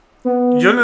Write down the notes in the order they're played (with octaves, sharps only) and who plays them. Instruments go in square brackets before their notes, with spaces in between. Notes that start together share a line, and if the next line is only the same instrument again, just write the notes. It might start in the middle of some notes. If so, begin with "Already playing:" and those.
[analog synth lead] B3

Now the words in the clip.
Yo, la